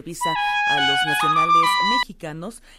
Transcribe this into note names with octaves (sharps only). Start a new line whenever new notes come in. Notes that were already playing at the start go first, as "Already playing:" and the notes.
B5
G#5
F#5
G#5
D#6
D6
D6
B5